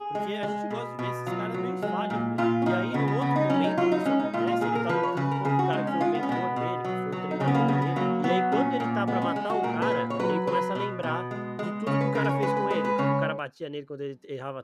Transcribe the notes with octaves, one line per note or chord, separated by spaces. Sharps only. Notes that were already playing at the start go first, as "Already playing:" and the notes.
Already playing: G#4
G#3
G#3
B2
B2
F#3 F4
F#3
G#3
A#2
A#2 F4
C#4
F3 D#4
C#3 B3
B3
C#3 B3
D#4
F#3 C#4
D#4
F#3 F4
D#4
G#3 C#4
D#4
A#2 F4
F4
A#2 G#4
A#4
F3 B4
C#5
C#3 B4
A#4
C#3 G#4
F#4
G#3 D#4
C#4
G#3 F4
B3
C#4
B2 B3
B2
F#3
F#3
D#4
C#3 C#4
B3
A#3
C#3 B3
B3
F#3 A#3
F#3 B3
A#2 C#4
A#2
G#3 B3
C#4
G#3
F#4
A#2 A#4
B4
A#2
C#5
F#3 B4
F#3 B4
B2
B2
G#3
G#3
C#3 C#5
B4
C#3 A#4
B4
C#5
G#3 B4
B4
G#3 B4
B4
C#3 C#5